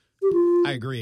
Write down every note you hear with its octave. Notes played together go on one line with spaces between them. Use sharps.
G4
F4